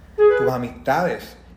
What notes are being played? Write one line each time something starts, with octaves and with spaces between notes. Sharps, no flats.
G#4
B4